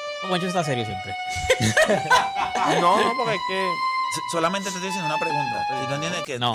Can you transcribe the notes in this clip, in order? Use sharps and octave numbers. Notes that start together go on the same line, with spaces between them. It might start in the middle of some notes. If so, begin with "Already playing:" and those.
Already playing: D5
D#5
F#5
G5
F#5
C6
B5
C6
B5
A5
G#5
D5